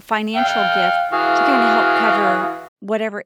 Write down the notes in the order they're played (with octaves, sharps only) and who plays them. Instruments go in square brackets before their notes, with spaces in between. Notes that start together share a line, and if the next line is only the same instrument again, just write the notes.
[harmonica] F5 G5
[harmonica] E3 F5 [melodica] F#4 G#4